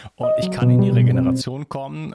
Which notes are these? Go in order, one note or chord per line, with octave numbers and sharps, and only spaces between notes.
D#5
F#3
B2
G3
B2
C4